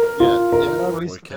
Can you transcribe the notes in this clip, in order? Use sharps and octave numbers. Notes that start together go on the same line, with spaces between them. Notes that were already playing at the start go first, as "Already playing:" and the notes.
Already playing: A#4
F4
A#4